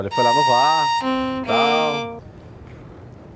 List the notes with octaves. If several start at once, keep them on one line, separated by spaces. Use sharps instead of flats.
A#5
C4
A#3 D6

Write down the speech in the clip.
Ele foi lá no VAR, tal.